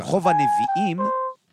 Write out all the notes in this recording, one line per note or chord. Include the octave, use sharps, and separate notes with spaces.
G#5
G5
C5